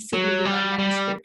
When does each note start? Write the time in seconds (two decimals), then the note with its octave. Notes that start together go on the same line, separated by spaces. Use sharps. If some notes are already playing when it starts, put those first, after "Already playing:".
0.13 F#3
0.45 G3
0.79 G3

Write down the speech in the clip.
submitted our manuscript